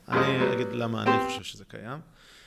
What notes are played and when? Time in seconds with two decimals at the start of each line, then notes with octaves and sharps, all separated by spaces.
0.12 F#2 F3 G3 G#3 D#5
0.40 F#3 G3 B3
1.05 B3 C4 G4 C5